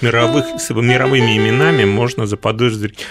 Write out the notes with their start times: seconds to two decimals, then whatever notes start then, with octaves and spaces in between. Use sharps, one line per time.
0.20 E4
0.88 F#4
1.04 G4
1.20 A4
1.38 G4